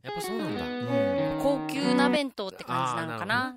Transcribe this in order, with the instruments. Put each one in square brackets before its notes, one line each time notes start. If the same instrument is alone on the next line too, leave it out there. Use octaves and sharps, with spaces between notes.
[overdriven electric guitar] G#4
F#4
D#4
G#3
B3
[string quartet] C#4
[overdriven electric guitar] D#3
D#3
[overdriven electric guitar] F#3 [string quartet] B3